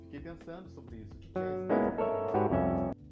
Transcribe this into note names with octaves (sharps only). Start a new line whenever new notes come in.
F#3
G#3 A#3 B3 C#4 D#4 E4
A4 A#4 C#5 E5
G#2 F#4 G4 B4 C#5
C2 F2 C#4 E5